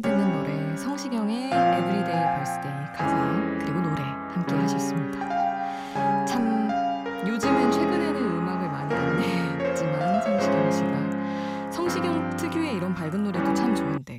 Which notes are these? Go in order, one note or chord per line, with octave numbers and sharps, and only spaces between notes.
C3 G3 C#4 C#5
A#2 F3 C4 F5
G#5
G5
F2 E3 G#3 C#4 G#5
C#3 G3 C#4
G5
F5
G5
C#3 G3 C#4 G#5
G5
F5
A#4
F2 C3 E3 G#3 C#4 G#4
F2 C#3 F3 A#3 A#4
C#5
C5
F5
E5
C#5
G#2 F3 G#3 C#4 C5
G2 F3 C4
E2 E3 G3 C#4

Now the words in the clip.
듣는 노래 성시경의 Everyday Birthday 가사 그리고 노래 함께 하셨습니다. 참 요즘엔 최근에는 음악을 많이 안 냈지만 성시경 씨가 성시경 특유의 이런 밝은 노래도 참 좋은데